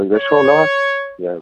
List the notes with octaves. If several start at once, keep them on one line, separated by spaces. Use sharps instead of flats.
C#5